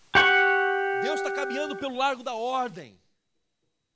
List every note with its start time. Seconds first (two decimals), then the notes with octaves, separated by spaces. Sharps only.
0.15 G4 F#5 C#6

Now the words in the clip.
Deus está caminhando pelo largo da ordem,